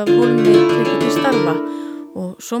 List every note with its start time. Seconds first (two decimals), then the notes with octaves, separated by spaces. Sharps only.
0.06 D3 F4
0.22 D3
0.38 A3
0.45 F4
0.54 A3 E4
0.69 D3 D4
0.85 D3 C#4
1.01 A3 D4
1.16 A3 E4
1.32 D3 A#4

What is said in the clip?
af hólmi teku til starfa og svo